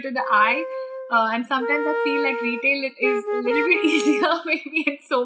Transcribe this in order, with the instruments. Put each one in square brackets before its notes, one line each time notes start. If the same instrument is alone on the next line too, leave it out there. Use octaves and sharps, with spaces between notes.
[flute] C5
A#4
G#4
G#4
G#4
A#4
G#4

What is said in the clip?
to the eye. Uh, and sometimes I feel like retail is a little bit easier, maybe in so